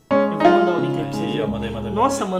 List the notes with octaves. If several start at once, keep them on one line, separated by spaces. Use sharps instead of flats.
G#3 C#4
D#4
G#3 F4
C#3
G#3
C#2
G#3
C#4